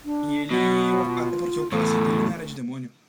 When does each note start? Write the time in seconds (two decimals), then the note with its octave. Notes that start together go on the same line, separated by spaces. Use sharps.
0.05 D4
0.51 B2 F#3
1.06 F4
1.72 E2 A2 A4